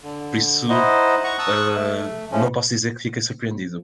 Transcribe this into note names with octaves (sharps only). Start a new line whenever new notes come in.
D3
D#4 E4 C5 D#5 F#5
F#5 A#5 C#6
A5 C#6 D#6 E6 F#6
A3
F3 G#3 A3 C#4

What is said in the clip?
Por isso, eh, não posso dizer que fiquei surpreendido.